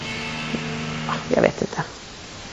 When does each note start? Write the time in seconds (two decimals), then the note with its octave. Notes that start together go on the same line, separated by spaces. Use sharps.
0.01 D#2 A4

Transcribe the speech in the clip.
jag vet inte.